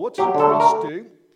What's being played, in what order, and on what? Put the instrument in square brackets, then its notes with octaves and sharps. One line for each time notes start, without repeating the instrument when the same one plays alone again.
[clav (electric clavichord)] F#3 G4
D3
A4
A3
A#4